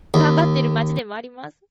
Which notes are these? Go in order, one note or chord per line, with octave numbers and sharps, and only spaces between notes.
D#2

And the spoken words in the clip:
頑張ってる街でもあります。